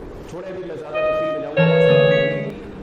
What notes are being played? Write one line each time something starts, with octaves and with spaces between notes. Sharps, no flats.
D#5
E3 A#4 C#5 A5
D3 A3 G#4
B6 C#7